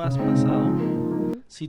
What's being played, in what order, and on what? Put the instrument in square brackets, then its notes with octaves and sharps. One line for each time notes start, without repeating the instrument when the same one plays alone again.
[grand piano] C#3
G#3 C4 D#4
C#3
G#3 C4 D#4
F3
A#3 D#4
F3
A#3 D#4